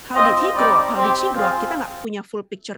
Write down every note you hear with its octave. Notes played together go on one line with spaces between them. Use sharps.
C4 F4 D#5
G3 C4 D#4 G4 D5
C4 G4 C5
C4 F4 G#4